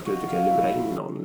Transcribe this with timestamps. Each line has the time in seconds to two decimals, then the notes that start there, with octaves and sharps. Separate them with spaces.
0.06 F#4
0.27 F5
0.50 E4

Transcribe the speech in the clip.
skulle tycka, lura in någon.